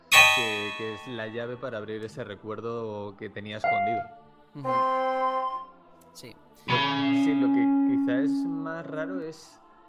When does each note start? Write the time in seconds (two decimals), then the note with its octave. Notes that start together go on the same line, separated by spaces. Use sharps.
0.12 D#5 G5 A5 B5 C#6 D#6
3.64 F5
4.65 C4 C6
6.70 C#4 B5